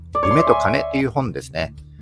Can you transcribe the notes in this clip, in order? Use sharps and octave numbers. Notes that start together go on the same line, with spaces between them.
D5
C#5
C6
E5
G#5